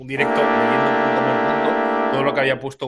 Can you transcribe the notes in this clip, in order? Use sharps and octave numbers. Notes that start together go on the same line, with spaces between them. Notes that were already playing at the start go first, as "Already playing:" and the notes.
A3 A#3 D4 E4 G4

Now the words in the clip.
directo leyendo punto por punto todo lo que había puesto